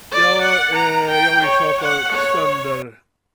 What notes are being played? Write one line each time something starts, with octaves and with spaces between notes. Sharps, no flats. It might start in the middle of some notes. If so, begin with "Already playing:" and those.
D5
F#5
A#5
G5
C#5
F#5
C#5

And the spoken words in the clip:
Ja, eh, jag har ju tjatat sönder